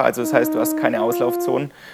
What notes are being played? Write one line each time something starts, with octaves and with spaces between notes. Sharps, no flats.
D#4
F4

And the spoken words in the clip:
Also das heißt, du hast keine Auslaufzonen.